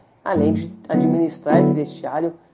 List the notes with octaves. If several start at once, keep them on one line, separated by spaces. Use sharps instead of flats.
G2 F#3 A3 E4
D3 F#3 B3 E4
D3 F#3 B3 E4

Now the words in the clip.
além de administrar esse vestiário.